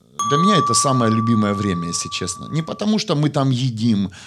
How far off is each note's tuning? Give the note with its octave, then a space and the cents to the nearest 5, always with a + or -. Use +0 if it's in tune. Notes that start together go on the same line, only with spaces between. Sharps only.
D6 -25